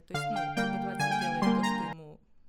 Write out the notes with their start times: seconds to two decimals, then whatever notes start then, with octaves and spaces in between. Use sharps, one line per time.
0.14 D3 F5
0.36 G5
0.57 G3 A#3 G5
0.99 D3 G#5
1.11 G5
1.21 G#5
1.42 G3 A#3 C6
1.63 A#5